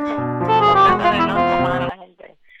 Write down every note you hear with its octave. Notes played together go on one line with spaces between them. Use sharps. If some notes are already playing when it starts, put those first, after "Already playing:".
Already playing: D4
B2
F3
A4
E1 G#4
G4
G#3 F#4
F4
E2
E4
C4 F4
C3